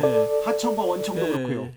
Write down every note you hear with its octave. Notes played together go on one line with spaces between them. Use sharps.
A4 D5